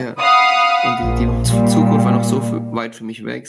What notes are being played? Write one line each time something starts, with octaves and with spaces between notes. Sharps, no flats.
F5 F#5 B5 D#6
A#1 A#2
A#2 G3